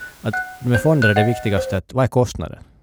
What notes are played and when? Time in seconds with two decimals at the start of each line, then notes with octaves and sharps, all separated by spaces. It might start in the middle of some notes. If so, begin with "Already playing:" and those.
Already playing: F#6
0.33 F#5 F#6
0.74 C5 G6
1.02 F#6
1.16 D#5 F#5
1.58 C5